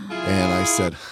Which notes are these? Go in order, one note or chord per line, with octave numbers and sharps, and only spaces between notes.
E4 F4 G#4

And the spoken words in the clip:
and I said,